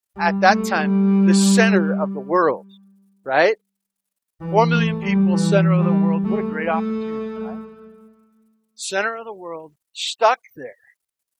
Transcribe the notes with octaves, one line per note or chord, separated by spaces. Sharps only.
G3
A3
G3
E3
A3
G3
E3
G3
A3
A3